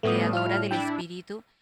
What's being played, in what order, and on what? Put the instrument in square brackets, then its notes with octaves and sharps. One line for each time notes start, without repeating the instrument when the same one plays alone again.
[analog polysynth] A2 G3 [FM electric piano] A3 B3 D#6
[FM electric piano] F4 F6
[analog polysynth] D4 E4 [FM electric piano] G5